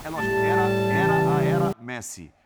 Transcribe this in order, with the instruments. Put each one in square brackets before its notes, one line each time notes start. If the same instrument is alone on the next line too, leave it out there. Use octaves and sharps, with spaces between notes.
[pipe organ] A2 G3 A5
A5
C#3 E3 G3